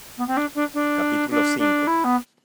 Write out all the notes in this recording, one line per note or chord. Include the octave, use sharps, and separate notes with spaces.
B3
C4
D4
D4
D4
D4
D4
E4
B3